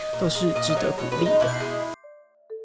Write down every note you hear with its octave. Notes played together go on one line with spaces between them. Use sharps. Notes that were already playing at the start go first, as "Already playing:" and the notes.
Already playing: D#5
A#2
G#3
A#2 D#5
D#5
F#3 C#5
B2 C#5
B4
G#3
D#4
B2 E4
G#3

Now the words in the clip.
都是值得鼓励的。